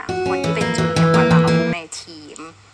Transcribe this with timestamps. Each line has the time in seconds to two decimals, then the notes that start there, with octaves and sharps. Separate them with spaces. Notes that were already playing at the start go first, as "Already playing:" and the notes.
0.09 F#4
0.26 C#4
0.44 E3
0.61 A#3
0.78 E3
0.96 E3
1.14 A#3
1.31 E3
1.47 A#3